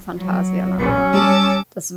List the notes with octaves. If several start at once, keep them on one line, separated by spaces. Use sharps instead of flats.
F#3
C#4
G3 A5 D6 E6